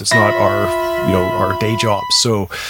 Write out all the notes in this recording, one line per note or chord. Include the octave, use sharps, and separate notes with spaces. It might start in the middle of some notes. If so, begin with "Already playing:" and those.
F4 E5 B5 A#6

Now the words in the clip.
It's not our you know our day jobs. So